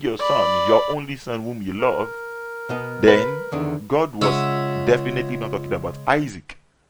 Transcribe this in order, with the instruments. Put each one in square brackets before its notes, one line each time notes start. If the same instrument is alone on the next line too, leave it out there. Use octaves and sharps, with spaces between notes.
[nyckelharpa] D5 B5
[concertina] A#4
[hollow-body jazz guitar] B2 B3 D#5
[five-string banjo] B4
[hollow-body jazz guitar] E2 D3 D#3
[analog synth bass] C#3 [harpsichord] G#3 C#4 [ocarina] F4 [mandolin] E5 F#5 E6